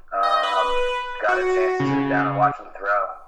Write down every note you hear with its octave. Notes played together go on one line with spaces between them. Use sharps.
D#5
B4
F#4
C#3